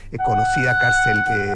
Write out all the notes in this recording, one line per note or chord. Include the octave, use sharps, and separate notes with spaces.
F#5